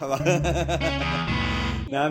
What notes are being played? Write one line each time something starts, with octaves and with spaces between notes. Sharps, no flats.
D3
C#2
C#4
E2
C2 F2 A2 D#3 B3